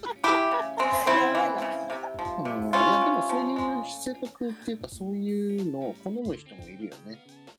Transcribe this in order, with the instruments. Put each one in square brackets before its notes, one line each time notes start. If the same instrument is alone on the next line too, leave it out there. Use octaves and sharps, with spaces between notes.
[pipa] G#3 E4 G4
C#3
G#3 C4
C#3 C4 E4
E3
C#3
C3
F3
C3
C3 C#4 F4
C3
F3
G#3